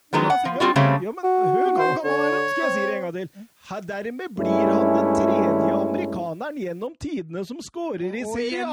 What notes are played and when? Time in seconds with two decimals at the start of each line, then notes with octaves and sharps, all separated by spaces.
0.13 D#3 F3 F#3 G#3 B3
0.30 F#5
0.45 F3
0.60 G3 C4 F4 F#4
0.76 C#3 G3 A3 C4 C#4
1.24 F#4
1.79 C5
2.04 D3 C#5
2.62 C4
4.39 G2 G#3 A3 C#4 E4